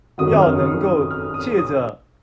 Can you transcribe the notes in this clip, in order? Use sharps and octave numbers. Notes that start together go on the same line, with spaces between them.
G#1 F#2 D#3 F#3 D#6
F6
D#6
D#6
F6
D#6
D#6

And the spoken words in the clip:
要能够借着